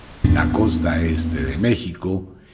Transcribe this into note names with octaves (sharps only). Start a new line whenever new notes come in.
E2 A#2 B3 D4